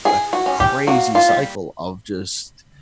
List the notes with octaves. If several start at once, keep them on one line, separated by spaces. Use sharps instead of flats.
E3 G#4
F#4
C#4
G4
A#3 F#4
F4
G3